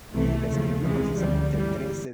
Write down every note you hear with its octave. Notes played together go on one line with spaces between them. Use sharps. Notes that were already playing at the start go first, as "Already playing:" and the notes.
C2 C3 E3 A3
D#2 C#3 F3
C2 C3 E3 G#3
D2 D3 F3 G3
G#1 G2 E3 G3